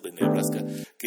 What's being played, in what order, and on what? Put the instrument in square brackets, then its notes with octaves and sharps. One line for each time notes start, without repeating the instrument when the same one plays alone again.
[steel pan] D#3 A3 B3 D4 G4